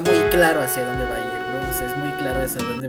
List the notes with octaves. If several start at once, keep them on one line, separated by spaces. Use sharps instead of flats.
G#2 F#4 G#4 A4 E5
F#4
A#3 E6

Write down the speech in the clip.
muy claro hacia dónde va a ir, ¿no? O sea, es muy claro hacia dónde